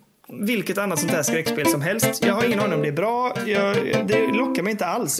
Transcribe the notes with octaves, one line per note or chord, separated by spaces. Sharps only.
D4
A3 C4
A#3 D4
A#3 D4
C4 E4
A3 C4
G3 A#3
G3 A#3
D4
A3 C4
G3 A#3
F3 A3
G3 A#3
A3 C4
C4 E4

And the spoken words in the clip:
vilket annat sånt här skräckspel som helst. Jag har ingen aning om det är bra. Jag, det lockar mig inte alls.